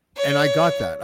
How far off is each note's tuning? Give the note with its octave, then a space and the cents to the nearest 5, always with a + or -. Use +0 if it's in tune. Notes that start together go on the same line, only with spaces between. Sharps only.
C#5 +25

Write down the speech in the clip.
and I got that.